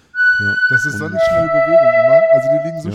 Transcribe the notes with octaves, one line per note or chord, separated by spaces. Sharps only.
F#6
E5